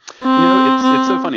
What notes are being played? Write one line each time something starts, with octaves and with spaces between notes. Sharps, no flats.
C4
C4